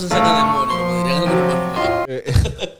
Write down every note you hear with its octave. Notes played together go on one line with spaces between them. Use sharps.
G#1 A3 A4 F5
C#6
F3 C6
C3 F#3
A2 F4 D#5 C6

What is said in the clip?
se saca demonio, como dirían algunos hermanos míos. Eh,